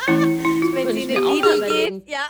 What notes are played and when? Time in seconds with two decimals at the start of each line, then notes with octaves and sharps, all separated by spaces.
0.08 E3 A3 C#4 E4
0.45 E4
0.62 F4
1.16 G4
1.43 G#4
1.70 A4